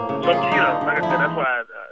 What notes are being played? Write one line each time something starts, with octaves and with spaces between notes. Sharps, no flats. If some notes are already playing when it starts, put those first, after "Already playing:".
Already playing: A2 F3 A#3
C#3
C#3 F4
G#4
A#3
F4
D3 D#4
D3
D3
F3
E4
E3 D#4
G#3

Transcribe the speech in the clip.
so you know, like I said, that's why I, uh,